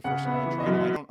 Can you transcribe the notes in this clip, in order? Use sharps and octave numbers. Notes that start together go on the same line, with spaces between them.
C#3 F#5
B3
E5
E3
D#5
F#2